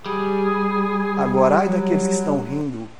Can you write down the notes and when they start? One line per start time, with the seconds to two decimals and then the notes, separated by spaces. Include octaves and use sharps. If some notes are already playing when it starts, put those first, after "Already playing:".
0.06 G3 G#4
1.62 F#3